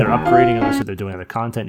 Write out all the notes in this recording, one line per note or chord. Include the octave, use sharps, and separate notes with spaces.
D#2
F4
C#4